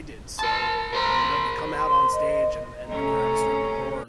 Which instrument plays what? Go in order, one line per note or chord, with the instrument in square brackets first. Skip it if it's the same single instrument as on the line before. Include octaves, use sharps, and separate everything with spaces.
[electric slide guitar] A#4 A5
A#4 C5 A#5
[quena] C6
D#5
[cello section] C3 C#4 [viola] A3 A#5